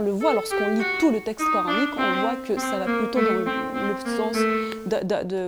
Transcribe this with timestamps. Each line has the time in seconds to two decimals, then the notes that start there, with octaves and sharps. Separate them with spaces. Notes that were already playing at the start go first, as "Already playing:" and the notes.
0.21 A4
0.51 G4
0.79 F#4
1.39 D#4
1.68 D4
1.98 C4
2.57 C4
2.86 A#3
3.17 A3
3.46 C4
3.74 C4
4.05 A#3
4.34 A3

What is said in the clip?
le voit lorsqu'on lit tout le texte coranique, on le voit que ça va plutôt dans le, sens de,